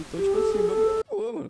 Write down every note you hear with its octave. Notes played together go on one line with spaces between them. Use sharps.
G4
A4
G#4
A4